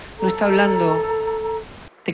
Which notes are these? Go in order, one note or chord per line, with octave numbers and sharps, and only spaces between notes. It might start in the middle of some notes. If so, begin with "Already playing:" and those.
A4 A#5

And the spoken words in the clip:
no está hablando de